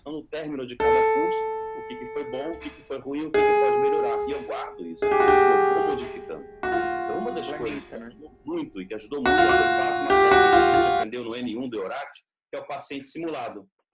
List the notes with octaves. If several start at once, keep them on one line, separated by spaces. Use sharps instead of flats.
A4
G#4
G#4
G4
F#4
G4
F#4
F4
F#4
F4
F#4
G4
F#4
F4
F4